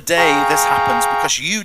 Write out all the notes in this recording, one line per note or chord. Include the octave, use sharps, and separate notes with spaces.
G#4 F5 G5 A#5 C#6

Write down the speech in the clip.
day this happens, because you